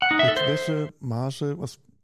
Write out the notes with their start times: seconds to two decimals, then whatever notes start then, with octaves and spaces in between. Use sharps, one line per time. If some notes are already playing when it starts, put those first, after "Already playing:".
0.02 F#5
0.11 D#4
0.19 E5
0.28 A4
0.36 C5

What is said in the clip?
Bettwäsche, Marge, was